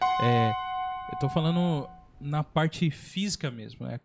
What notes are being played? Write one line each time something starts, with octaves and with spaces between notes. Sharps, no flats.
F#5 C6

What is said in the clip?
É, eu tô falando na parte física mesmo, né?